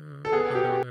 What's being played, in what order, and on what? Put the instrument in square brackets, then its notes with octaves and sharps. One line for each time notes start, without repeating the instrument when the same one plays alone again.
[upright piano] A4
B3 G#4
G4